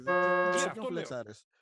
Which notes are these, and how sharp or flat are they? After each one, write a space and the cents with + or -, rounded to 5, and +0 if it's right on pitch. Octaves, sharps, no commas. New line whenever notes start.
F3 +30 C#5 -25